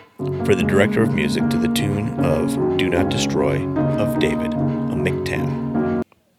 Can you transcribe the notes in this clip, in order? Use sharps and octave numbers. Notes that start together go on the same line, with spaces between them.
F#2 C#3
A#3
D#2 C#3 G#3
D#2 C#3 G#3
D#2 C#3 A#3
D#2 C#3
D#2 C#3 C#4
F#2 D#3
C#2 C#3 C#4
F#2 C#3
D#2 C#3 D#4
D#2 D#3 D#4
D#2 C#3
F#2 C#3
D#2 C#3
F#2 D#3 A#3